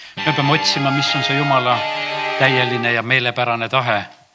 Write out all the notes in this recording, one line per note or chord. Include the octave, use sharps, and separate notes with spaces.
G3 D4 A5
G#4 F5
D#4
D4 G#4 A4 D#5
G4